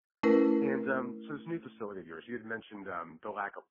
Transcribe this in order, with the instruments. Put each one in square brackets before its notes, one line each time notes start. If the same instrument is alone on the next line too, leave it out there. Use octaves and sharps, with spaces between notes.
[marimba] A3 C#4 E4 A#4 B4